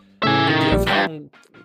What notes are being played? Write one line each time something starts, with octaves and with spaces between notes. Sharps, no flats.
A2 C#3 A3 E5 G#5
D#3
A#1 G3
E2 G2 G5 B5